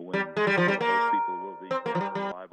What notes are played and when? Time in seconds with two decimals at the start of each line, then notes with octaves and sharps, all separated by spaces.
0.13 G3
0.37 G#3
0.47 G3
0.58 F3
0.68 G3
0.81 A#3
1.71 C4
1.86 A#3
1.95 F3
2.01 G3
2.15 G3